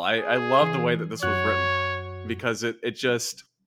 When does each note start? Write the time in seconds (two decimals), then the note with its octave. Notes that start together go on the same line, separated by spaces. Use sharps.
0.19 G#4
0.62 E3 C7
1.23 F#2 F#4 C#5 F#6